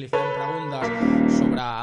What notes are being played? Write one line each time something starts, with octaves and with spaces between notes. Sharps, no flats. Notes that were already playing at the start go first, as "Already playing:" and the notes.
A4 B4 C#5
B1 A#3 B6
D#1